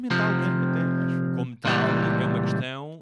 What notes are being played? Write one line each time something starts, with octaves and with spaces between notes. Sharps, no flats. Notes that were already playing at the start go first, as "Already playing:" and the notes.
C3 F3 C4
C#2 A#2 E3 G3